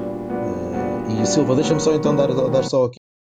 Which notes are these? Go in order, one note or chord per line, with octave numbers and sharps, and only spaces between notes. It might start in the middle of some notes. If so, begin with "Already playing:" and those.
Already playing: A#2 G3 B3 D4 F#4
A#2 G3 B3 D4 F#4
A#2 G3 B3 D4 F#4
A#2 G3 B3 D4 F#4
D#3 F#3 B3
D#3 F#3 B3
D#3 F#3 B3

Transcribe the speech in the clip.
Eh, e Silva, deixa-me só então dar, dar só aqui